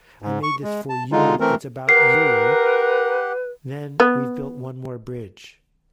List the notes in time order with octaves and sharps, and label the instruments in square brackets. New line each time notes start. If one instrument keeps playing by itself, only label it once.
[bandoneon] G#2
C#6
G#3
A5
D3 G#3 D#4 F4
E3 A3 C4 A#4
[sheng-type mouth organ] G4 F#5 [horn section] A#4 [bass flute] B4 [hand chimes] C7
[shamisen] B3